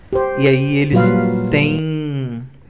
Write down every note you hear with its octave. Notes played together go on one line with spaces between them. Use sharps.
G4 C5
A#2 F#3 G3 F4 B4 F5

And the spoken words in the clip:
E aí eles têm